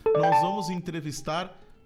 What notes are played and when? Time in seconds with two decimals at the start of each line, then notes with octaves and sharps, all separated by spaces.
0.06 A4
0.15 D5
0.23 G5
0.32 A5